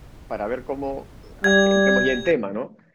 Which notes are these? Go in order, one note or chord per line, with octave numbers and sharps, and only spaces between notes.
G3 G#6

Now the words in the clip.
para ver cómo ah, entremos ya en tema, ¿no?